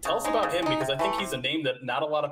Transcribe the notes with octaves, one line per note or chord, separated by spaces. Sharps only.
C#3
G#3 D#4
C#3
G#3 D#4
C3
E3 A3
C3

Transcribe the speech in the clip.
Tell us about him because I think he's a name that not a lot of